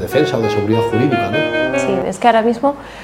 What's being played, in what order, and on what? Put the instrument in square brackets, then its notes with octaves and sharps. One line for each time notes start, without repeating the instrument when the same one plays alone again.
[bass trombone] F#2 [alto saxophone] F#4
[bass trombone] G#2 [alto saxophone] G#4
[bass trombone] A#2 [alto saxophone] A#4
[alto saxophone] F#4
F4
[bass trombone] A#2 [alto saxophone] D#4
[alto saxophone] D#4
[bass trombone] C3
[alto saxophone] C#4